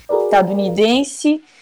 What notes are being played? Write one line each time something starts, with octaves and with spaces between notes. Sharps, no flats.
F#4 G#4 A#4 B4 D5